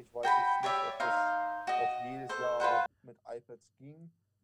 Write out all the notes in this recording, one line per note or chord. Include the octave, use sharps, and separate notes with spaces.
F#4 G5 A#5 B5
G4 C#5 D5 E5
D#4 C5 F5
F#4 D#5
A4 C5
F4 B4 C5 F#5